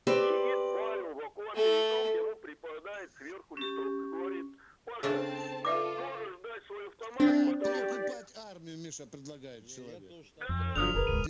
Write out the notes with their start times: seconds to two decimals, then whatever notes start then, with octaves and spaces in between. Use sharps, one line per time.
0.07 C4 G4 B4 D5
1.54 A3 A4
3.57 C#4 G4
5.03 C#3 A3 C4 D4 G#4 A5
5.65 F4 A4 B4 D5 E5 D6
7.20 C4 D4
7.60 G4 D5
10.49 F2
10.76 G1 D3 F3 F#3 D#6 F6 F7
10.94 F1 C#2 G#4 A#4 B4
11.07 D#1 C#2 G#2 D#7